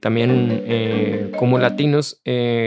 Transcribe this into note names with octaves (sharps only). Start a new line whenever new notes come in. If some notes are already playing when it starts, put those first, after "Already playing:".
C#5
G3 A#3 D4 A#4 C5
B4 C#5
A#4 C5
A#4
G3 A#3 D4 A4 B4
A#4 C5
C#5 D#5
G3 B3 D4 C#5 D#5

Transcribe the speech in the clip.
también como latinos